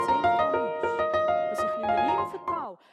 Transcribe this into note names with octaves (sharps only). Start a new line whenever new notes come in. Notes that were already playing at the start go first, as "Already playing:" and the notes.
Already playing: A#4 C6
A#5
F5
D#5
A#4
A#4
D#5
D#5
F5
D#5
G#5
F5
G#5
A#5
C6
C6